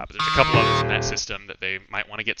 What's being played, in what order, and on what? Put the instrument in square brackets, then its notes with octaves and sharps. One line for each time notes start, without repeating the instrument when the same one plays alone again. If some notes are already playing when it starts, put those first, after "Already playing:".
[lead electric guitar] D#3
[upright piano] D#1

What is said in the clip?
Uh, but there's a couple others in that system that they might want to get